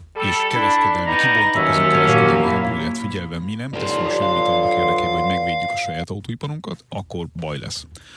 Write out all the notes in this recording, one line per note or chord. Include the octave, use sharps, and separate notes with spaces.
G3 A4
D4 E4
G3 B3 D#4 A#5
D#2 F3 F#3 C#4 E5
A#2 A#3
E4
D3 F#3 F4 G4 A#4 B4 D5 C6
F5